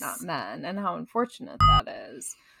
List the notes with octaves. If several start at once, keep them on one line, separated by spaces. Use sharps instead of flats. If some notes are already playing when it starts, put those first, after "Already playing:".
G1 D#6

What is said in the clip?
not men, and how unfortunate that is.